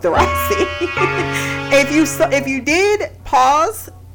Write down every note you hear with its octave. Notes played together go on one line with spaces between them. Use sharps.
E2 B3 C#4 D5 C#6
C#3 A#4 A5 D6 C7 C#7